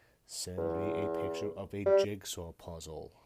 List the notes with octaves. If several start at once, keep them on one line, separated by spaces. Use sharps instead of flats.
E2
G3